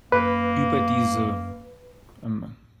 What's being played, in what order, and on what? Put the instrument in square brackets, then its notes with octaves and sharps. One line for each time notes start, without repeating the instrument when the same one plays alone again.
[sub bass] F#2 [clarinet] A#3 [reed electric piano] B4